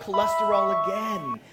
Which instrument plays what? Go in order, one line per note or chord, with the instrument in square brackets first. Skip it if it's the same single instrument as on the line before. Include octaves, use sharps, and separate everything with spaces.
[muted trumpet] E5 [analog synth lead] B5
[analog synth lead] C#6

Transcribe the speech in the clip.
cholesterol again.